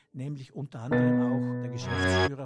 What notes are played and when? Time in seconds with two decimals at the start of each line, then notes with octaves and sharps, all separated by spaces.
0.91 B2 B4 A6
1.80 F#2 G#6